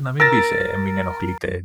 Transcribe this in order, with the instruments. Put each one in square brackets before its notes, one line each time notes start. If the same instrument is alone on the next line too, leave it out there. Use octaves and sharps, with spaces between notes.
[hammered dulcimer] A#4 [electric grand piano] E6 A6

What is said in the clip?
να μην μπει σε μην ενοχλείτε